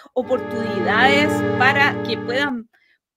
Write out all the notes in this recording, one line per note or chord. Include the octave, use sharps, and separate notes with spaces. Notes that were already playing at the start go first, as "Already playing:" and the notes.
G2 A#2 D4 G#4 A4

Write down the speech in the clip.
oportunidades para que puedan